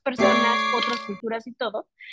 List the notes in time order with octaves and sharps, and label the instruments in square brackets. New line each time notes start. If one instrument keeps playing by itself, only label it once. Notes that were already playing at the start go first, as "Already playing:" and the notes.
[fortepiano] A3 G4 D5 [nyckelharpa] C#5 [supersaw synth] D6 C7